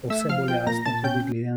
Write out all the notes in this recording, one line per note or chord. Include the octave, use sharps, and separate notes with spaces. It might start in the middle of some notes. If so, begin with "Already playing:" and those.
A3 E5 E6
F3 F5 F6
F3 G5 G6
A#2 A#5 A#6
A#2 A5 A6
C#4 G5 G6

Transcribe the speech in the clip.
pa vse bolj jasno, tudi glede